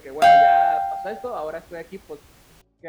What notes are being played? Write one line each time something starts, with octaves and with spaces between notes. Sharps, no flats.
F5 G5